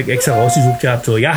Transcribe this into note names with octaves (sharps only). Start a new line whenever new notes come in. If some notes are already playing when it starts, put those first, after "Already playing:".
B4
C5
F5